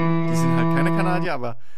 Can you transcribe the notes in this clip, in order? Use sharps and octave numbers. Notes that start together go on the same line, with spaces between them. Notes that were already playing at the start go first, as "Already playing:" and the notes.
Already playing: E3
E3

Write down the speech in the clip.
Die sind halt keine Kanadier, aber